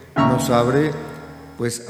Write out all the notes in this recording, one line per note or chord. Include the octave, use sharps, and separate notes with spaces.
D#2 C#3 E5 A#5 C#6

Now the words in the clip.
nos abre pues